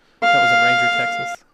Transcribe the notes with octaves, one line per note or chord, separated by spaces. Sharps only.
F5